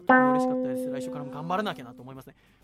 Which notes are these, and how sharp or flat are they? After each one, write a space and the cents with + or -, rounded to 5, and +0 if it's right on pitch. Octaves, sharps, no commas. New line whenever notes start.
C4 -45